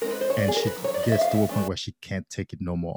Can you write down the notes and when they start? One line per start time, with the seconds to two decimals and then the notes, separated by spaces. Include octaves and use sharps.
0.02 G#3 C4 D#4 A#4
0.11 B4
0.21 C5
0.30 C#5
0.39 D5
0.48 G#4
0.57 A#4
0.67 B4
0.76 D#3 F#3
0.84 C#5
0.94 D5
1.03 D#5
1.12 E5
1.21 F5
1.31 E5
1.49 E3 A3 D4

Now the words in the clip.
and she gets to a point where she can't take it no more.